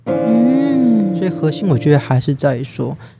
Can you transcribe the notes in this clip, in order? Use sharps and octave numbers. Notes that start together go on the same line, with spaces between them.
D3 E3 F3 C#4 C5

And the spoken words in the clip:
嗯，所以核心我觉得还是在于说，